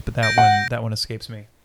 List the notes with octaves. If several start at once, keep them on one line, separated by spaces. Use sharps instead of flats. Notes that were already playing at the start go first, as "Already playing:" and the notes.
G6 A#6 D7
F#5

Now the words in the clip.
but that one that one escapes me.